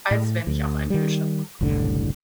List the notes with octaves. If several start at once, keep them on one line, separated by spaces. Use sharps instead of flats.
A2
D2
D#3 G3
F#1 C2 A2 D3